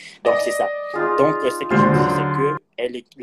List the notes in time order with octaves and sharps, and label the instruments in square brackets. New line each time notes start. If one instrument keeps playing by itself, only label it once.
[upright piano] D5 D#5
[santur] D#4 F4 G#4
[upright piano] D#2 A#2 D3 [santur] F4 C5
[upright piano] D3 F#3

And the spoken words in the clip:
Donc, c'est ça. Donc, ce que je disais, c'est que elle